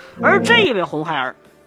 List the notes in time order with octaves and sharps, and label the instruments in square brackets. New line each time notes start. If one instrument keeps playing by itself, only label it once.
[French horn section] A2 F3 A#3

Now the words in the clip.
而这一位红孩儿。